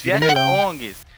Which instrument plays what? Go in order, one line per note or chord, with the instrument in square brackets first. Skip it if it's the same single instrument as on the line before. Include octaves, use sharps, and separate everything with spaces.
[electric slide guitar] A#4
F#5
G5